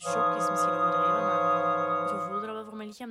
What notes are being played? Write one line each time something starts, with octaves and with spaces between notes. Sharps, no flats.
G#2 E3 F3 C#5 F5 D#6